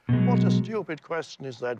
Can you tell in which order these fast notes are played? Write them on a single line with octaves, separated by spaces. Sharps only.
B2 G#3 F#3